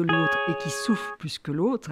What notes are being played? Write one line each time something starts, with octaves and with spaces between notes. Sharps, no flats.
G#4 C#5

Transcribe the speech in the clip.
l'autre et qui souffre plus que l'autre.